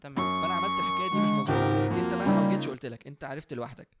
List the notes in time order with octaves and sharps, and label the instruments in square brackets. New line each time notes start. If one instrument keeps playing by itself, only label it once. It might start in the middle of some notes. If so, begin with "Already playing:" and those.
[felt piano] F#2 [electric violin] C#6
[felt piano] D3 [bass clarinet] G#3
[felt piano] G#1 C#2 D#3 [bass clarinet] G#2 [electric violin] G4 A#4
[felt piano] F2 F#4 [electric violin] A#3 F4
[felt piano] C#3 D#4 [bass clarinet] G3